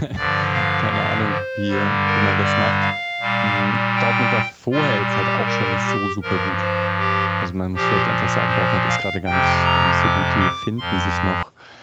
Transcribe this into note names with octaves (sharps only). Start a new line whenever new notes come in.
G2 D3 F3 D5
F5
F5
C5
G2 D3 G3
A#4
D5
F5
A#2 G3
G5
A#2 G3 F4
G4
A#4
G4
G2 F3 A#4
C5
G4
A#2 F3 G4
C5
F5
F2 C3 F3 G5
A#5
D6
D6
F2 F3 C6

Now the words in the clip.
Keine Ahnung, wie, wie man das macht. Mm, Dortmund war vorher jetzt halt auch schon nicht so super gut. Also man muss vielleicht einfach sagen, Dortmund ist gerade gar nicht, gar nicht so gut. Die finden sich noch,